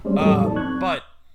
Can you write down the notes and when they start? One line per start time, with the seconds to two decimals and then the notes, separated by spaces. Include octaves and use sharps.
0.05 G3 G#3 C4 C#4 C5 D5
0.20 E2 A2 E3 F#3 G3 A4
0.44 D#4 D5 A5
0.56 C4 C#6 F#6 G#6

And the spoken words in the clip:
Um, but